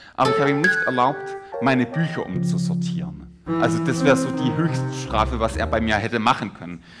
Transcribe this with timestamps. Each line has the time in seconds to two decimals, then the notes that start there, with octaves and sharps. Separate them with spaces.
0.25 A4 C#5
0.42 G5
0.64 F#6 G#6
1.06 G4
1.52 A#4 C#5 F5 G5 A5
1.92 C#5 D#5 G5 D6 A#6
2.34 C#3 F3
3.47 E3
3.96 C4
4.36 D#3
4.67 C3
5.09 C2
5.49 D#2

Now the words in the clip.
Aber ich habe ihm nicht erlaubt, meine Bücher umzusortieren. Also das wäre so die Höchststrafe, was er bei mir hätte machen können.